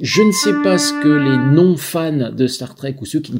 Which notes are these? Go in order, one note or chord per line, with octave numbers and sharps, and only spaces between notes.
C6
D4